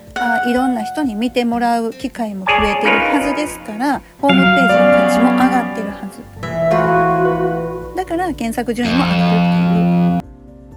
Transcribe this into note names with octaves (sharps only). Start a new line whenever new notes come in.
F#5
G#4 C#5 D5 G#5 A5
C#4 D#4 F4 A#4 B4 C#5
F#3 F5
B3 C#4 G4 D5
E3 E5
E3 A3 F4 F#4 C5 C#5 B5 C#6
B4
F2